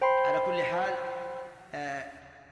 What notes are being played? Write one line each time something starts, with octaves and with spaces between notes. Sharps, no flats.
C5 G5 B5 C6 C7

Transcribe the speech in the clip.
على كل حال آه،